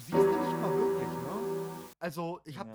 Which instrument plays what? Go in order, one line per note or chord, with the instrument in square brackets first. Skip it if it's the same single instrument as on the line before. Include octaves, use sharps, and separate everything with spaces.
[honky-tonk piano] E2 F#3 G3